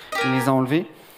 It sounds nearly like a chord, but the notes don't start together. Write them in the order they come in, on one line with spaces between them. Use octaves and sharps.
D#5 G4 A#4 G#5